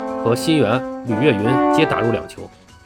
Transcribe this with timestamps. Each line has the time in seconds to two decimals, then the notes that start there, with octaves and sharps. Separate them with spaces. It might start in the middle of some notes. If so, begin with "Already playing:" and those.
Already playing: A3 C4
0.36 A1 A2 F#3 A3
1.08 A1 A2 E3 A3 B3 D4
1.45 D4 F#4
1.81 E2 D3 A3 E4 G4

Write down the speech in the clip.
和新援吕月云皆打入两球，